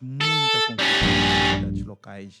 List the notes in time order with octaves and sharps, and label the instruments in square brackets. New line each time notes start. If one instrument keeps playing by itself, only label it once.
[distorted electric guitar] A4
G3 C#4
[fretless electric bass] A#1 G2